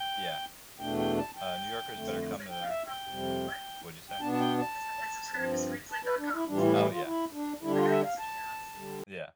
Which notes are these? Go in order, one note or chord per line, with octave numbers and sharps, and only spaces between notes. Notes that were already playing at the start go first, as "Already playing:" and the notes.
Already playing: G5
E2 B2 A3 D4 G5
G5
A5
G5
F2 D3 A3
G5
F5
E5
G5
F2 C3 G3
G5
B2 B3 D4 A5
A5
G5
A5
G2 F3 C4
A5
B4
D4
E4
A2 E3 G3 D4
F4
E4
E4
F4
E4
D4
D3 G3 D4 E4
F4
E5
F5
A5
D3 G3